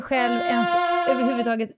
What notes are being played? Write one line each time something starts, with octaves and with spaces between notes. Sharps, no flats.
F4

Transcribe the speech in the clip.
själv ens överhuvudtaget